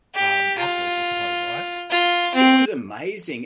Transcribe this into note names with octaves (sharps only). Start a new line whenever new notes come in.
G4
F4
F4
C4